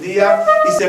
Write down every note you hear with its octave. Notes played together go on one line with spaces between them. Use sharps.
E5
D#5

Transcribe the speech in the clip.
día y se